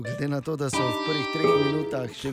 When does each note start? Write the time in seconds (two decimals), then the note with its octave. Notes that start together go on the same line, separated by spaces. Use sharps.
0.05 D5
0.74 D4 D#4 G4 B5
1.44 E3 D#4 G#4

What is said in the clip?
glede na to, da so v prvih treh minutah še